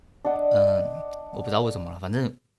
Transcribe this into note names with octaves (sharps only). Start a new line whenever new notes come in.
D4 D#5 F#5 A5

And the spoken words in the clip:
嗯、我不知道为什么了，反正。